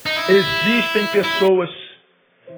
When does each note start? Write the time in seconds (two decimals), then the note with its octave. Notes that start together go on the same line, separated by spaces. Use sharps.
0.06 D#4
0.16 E4
1.23 E4